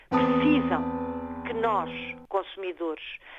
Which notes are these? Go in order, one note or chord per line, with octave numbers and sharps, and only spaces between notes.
E2 C4 B4 A5 D#6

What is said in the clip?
precisam que nós, consumidores,